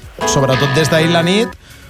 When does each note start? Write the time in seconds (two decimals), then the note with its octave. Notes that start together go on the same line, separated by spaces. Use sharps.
0.21 A3 B3 G#4 B5 G#6
0.53 B1 D#6 G#6 A6
0.99 F#3 C4 F#6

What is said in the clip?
sobretot des d'ahir la nit,